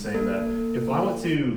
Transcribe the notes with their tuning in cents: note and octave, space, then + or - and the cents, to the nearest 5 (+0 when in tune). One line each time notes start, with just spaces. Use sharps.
A#3 +0 A4 +35